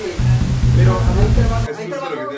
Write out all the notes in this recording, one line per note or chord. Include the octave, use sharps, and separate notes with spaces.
B2
C3
B2
B2
A#2
A#2
A2
A#2